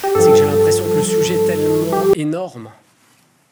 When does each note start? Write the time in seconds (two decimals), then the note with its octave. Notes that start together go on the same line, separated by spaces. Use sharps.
0.04 G4
0.15 G2 F3 A4
1.93 G4